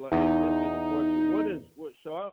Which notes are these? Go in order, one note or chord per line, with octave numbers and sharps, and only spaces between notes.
E2 D#4